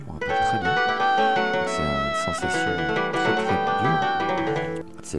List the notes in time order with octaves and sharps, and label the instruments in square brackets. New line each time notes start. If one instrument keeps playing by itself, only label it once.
[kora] B4
[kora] A4 C#5 [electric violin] G5
[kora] F#4 A4 [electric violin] F#5
[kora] G4 B4
E4 G4
[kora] B3 D4 [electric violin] G5
[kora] A3 C#4
[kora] F#3 A3 [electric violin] F#5
[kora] F#3
[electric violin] E5
[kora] F#3 [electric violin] F#5
[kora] E3
D3
E3
A3
E3 G3
[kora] E3 G3 [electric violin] F#5
[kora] F#3 A3
F#3 A3
[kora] G3 B3 [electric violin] G5
[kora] B3 D4
E4 G4
D4 F#4
E3 G3
F#3
E3
D3
E3